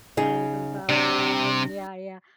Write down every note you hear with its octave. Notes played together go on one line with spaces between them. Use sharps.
C#3 D#4 G#4
C3 D4